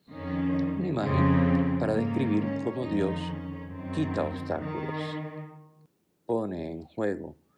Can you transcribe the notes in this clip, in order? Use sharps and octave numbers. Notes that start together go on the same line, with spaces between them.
F2 D#3 C#4
F2 C#3 C4
G#2 D#3 A#3
C#4
F2 D#3 D#4
C#4
F#2 D#3 C4
D#3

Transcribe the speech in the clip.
Una imagen para describir cómo Dios quita obstáculos, pone en juego